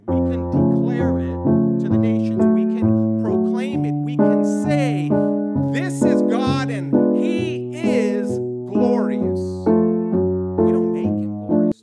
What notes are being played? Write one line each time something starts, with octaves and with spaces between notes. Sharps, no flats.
F2
C#3 F3 A3
F2
C#3 F3 A3
A2
F#3 A3
A2
F#3 A3
D3
G#3 D4
D3
G#3 D4
C#3
G#3 B3 D4 F4
C#3
G#3 B3 D4 F4
B2
G#3 B3
B2
G#3 B3
F#2
F3 A3 F4 A4
F#2
F3 A3 F4 A4
G#2
F3 A3 D4